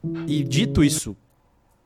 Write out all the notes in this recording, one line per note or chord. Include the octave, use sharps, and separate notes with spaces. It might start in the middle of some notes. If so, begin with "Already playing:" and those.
E3
C#3
C#3
D#3